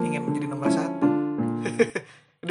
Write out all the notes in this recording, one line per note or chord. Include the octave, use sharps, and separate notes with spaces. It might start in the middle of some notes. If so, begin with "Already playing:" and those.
Already playing: F3 A#3
D3
F3 C#4 E4
D3 D4 F4
A#2